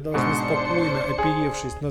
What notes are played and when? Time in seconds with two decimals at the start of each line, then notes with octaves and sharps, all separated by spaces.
0.14 G#2 B2 D4 C5 C#7
1.18 G#4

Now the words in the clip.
должны спокойно, оперевшись на